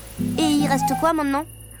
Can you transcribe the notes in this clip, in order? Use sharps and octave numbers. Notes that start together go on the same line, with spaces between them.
G#2 F3 G#3 B3
F#5
E3 A3 C4 G5
G5
G#5
G5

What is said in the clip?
Et il reste quoi maintenant?